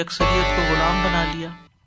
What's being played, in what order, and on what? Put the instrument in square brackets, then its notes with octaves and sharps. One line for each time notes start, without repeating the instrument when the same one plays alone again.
[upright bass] G1 [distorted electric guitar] D4 A4 [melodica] G4 E5 D6 [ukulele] C#5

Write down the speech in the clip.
اکثریت کو غلام بنا لیا،